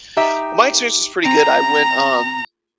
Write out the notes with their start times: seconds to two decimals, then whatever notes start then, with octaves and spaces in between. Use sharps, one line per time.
0.17 D#4 G4 E5
1.25 C4 A#5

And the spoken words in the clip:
Well, my experience was pretty good. I went um